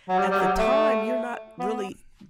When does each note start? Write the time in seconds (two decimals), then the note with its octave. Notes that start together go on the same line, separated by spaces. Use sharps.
0.09 F#3
0.18 G3
0.31 G3
0.39 F#3
0.58 A3
1.59 B3